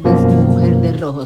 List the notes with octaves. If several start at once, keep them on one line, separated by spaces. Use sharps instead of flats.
F#2 B2 F3 A#3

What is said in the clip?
de, Mujer de Rojo